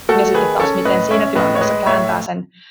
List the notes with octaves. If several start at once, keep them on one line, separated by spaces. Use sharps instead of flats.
A3 F#4 A4
D#3 G#4 B4
C#4 A4 C#5
A2 B4 D#5
C#4 C#5 E5
A2 B4 D#5
C#5
G#3 B4 D#5
A2 C#5 E5